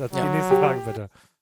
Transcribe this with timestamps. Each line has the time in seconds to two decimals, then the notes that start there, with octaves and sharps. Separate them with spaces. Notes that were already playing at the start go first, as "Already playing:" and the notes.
0.13 F#3
0.51 G4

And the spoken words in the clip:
Ist Ja. Die nächste Frage bitte.